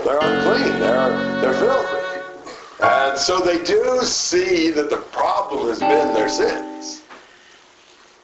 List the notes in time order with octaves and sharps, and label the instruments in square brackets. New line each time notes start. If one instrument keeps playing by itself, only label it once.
[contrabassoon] F#1 [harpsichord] D3 F4 C6 [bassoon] F#3 [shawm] F#4
[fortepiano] F5 C#6 F6
[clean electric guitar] C4 D#4 G4 D5 G5 A5